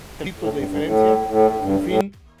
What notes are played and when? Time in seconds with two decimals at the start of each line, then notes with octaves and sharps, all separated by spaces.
0.39 A2
0.53 G2
0.68 G2
0.82 A2
1.26 A2
1.55 G2
1.85 A2